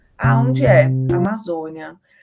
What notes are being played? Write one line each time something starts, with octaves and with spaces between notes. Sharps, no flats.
C3
C3
F4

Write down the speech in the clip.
Aonde é? Amazônia.